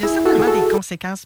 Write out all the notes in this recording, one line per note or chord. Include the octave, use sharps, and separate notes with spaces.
E4 G#4
F#4 A4
G#4
F#4 A4